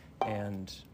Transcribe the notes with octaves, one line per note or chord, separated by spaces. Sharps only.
G5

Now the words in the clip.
and